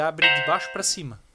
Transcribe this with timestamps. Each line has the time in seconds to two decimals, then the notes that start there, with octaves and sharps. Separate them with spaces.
0.22 C5 E5 F#5 A#5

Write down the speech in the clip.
abre de baixo para cima.